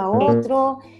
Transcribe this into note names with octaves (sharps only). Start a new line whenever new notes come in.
A2
G3
A#2